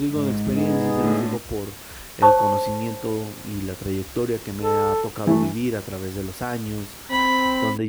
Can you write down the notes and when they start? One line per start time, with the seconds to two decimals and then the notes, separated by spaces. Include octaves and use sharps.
0.12 G#2
0.55 B3 D#4 G#4
0.98 A2 D3
2.22 C5 C#5 A5 C#6 D#6
4.62 A4
5.27 E3 A3
7.10 C4 B5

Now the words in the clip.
digo de experiencia, se los digo por el conocimiento y la trayectoria que me ha tocado vivir a través de los años, donde